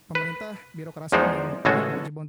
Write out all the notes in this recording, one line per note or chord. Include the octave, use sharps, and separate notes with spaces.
B4
E2 F3 G#3 D#4 C5 D5
A1 C#3 G#3 F#4 A4 G#5